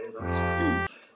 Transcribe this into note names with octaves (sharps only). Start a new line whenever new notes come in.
F2 G4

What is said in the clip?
嗯，